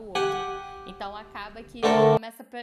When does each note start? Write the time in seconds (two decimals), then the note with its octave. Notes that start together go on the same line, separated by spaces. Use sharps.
0.15 G4 F#5 G#5
1.83 D3 A3 C4 A4 A#4